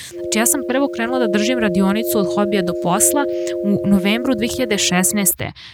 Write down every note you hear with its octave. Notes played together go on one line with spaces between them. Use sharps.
F4 C5 D#5
F4 C5 D#5
F4 C5 D#5
F4 C5 D#5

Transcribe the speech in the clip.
Znači, ja sam prvo krenula da držim radionicu od hobija do posla u novembru 2016.